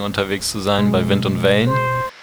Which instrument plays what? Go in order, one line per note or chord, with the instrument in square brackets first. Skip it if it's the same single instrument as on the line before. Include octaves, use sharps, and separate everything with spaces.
[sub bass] B2 [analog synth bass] G#3
[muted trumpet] C5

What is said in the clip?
unterwegs zu sein, bei Wind und Wellen.